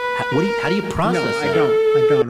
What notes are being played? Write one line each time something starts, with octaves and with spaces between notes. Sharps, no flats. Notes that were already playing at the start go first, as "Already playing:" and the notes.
Already playing: B4
A#4
A#4
A4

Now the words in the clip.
How, what do you, how do you process no, that? I don't. I don't.